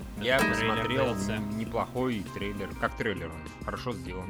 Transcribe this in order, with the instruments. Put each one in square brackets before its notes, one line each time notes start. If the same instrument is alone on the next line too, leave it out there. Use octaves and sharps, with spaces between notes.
[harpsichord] A2 G3 [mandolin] D#4 E4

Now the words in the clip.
Я Трейлер посмотрел DLC. неплохой трейлер. Как трейлер он хорошо сделан.